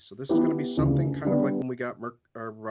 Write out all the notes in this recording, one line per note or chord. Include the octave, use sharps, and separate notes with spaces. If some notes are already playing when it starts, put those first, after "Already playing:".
E3 B3 E4 G4 B4
D2 C#3 E3
D3 G3 B3